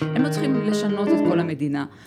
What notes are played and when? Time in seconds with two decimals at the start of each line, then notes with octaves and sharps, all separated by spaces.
0.02 D#3
0.19 D#3
0.37 G#3
0.55 G#3
0.72 G#3
0.89 G#3
1.07 D4 E4
1.25 E3 F4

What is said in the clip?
הם לא צריכים לשנות את כל המדינה,